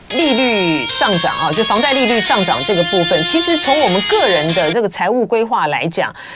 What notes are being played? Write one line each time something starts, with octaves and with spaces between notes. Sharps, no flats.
G#4
A#4
C5
C#5
D#5
C#5
A#4
G#4
F#4
F4
F#4
A#4
G#4
F4
A#3